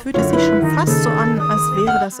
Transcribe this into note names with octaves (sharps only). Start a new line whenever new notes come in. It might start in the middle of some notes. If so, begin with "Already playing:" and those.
F#2 D3 F4 C#5
E4 B4
D#3 D#4
C#3 A4
D#6
F#5 F6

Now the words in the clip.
fühlt es sich schon fast so an, als wäre das